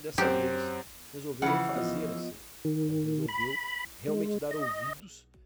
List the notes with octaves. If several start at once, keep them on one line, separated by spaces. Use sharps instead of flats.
F#2 C4 G4
C#3 E3 F3 F#5
F3 B3 F4 D#5
D#3
B5
G#3
D#5